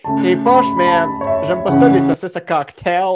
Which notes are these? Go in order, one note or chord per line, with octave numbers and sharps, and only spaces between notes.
C#3 A3 C#4 A5
B5
B5
A5
C#5
E5
C#3 E3 C#4 F#5